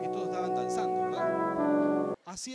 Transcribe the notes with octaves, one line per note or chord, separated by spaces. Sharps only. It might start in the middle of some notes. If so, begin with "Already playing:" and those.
Already playing: B1 B2 F#3 F#4
F#4
C#2 B2 F#3 E4
D4